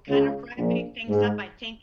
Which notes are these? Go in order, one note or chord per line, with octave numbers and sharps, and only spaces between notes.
C#2 C#3
A#1 A#2
G#2